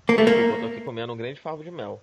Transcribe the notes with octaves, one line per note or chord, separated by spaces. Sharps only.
A#3
A3
A#3